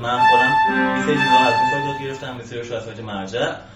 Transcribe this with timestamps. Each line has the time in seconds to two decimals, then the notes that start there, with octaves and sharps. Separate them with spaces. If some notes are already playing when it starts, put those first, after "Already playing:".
0.18 A5
0.67 G3 C4
1.16 A5